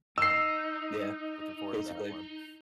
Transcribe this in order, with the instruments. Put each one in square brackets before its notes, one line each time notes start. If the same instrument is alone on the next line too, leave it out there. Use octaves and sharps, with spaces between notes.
[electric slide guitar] D#4 [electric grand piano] E6 C7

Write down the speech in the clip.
you know, Yeah, Looking forward Basically. to that one.